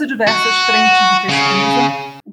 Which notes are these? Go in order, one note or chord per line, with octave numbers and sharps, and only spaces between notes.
F#4
C#3